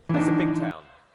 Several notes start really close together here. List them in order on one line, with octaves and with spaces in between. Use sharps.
E3 D4 D#4